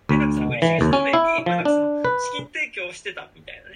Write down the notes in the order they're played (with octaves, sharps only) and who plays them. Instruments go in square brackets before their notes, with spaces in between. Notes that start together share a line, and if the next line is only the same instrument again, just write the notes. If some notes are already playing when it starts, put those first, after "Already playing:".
[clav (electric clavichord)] D2
E3
D#2
C#4
E4
F3
D4
B4